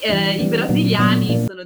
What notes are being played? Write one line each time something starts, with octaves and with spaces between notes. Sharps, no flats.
E3 G3 B3 D4
E3 G3 B3 D4
A#2 F#3 B3 D4
A#2 F#3 B3 D4
A#2 F3 A#3 D4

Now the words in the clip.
eh, i brasiliani sono